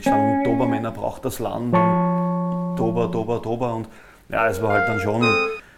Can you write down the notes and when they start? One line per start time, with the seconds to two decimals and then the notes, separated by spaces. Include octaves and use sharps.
0.06 C#4
1.73 F3 C#5 A5 C#6
4.39 A#4
4.69 F5
5.20 G#3 C4 A4 D#6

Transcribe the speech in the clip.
gestanden, Dobermänner braucht das Land und Dober, Dober, Dober. Und ja, es war halt dann schon